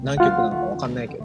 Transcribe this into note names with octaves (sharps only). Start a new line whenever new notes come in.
F4 F#5